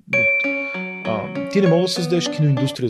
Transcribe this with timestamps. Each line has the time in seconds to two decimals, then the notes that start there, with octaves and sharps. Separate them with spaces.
0.13 C#5 D7
0.44 C#4
0.74 F#3
1.05 F#3
1.35 C#4
1.66 C#5
1.96 B3
2.26 D4
2.57 D4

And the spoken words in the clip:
от а, ти не мога да създадеш киноиндустрия